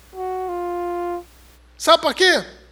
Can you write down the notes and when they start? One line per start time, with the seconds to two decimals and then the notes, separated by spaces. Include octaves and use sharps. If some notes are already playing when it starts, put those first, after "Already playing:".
0.16 F#4
0.49 F4